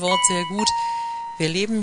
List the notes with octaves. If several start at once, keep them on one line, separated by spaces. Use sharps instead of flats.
B5 C#7
A#5